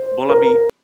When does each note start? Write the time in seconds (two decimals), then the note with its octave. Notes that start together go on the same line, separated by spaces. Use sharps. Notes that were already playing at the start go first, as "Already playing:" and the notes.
Already playing: C5
0.30 A#4